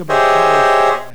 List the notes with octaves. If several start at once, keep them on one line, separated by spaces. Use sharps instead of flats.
G4 G#4 C5 C#5 D#5 E5